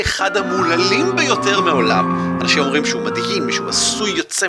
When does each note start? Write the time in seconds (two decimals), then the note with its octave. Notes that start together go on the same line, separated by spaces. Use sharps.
0.19 D4 F6
0.38 B3 F6
0.49 D#6
0.57 B2 E6
0.77 G3 D#6
0.97 B3
1.16 D4
1.36 C3 C#6
1.47 D6
1.55 F3 C#6
1.68 D6
1.75 F2 C#6
1.89 D6
1.95 F3 C#6
2.10 F2 D6
2.20 C#6
2.33 F3
2.44 D#6
2.53 A#3 E6
2.73 A#3
2.92 A#3
3.08 F6
3.11 A#2 E6
3.31 G3 E6
3.50 A#2 D#6
3.70 C#2 D6
3.89 C3
3.99 E6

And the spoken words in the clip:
אחד המהוללים ביותר מעולם. אנשים אומרים שהוא מדהים, שהוא עשוי יוצא